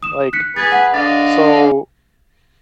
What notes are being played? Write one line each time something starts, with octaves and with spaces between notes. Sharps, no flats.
D#6 E7
F#6 B6 C#7
G#4 B4 G#6 A6
F#5 B6
D3 D#5 F5 A6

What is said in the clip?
Like, so